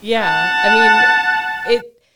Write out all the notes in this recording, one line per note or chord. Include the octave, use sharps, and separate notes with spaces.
F#5 A5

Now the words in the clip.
Yeah, I mean, it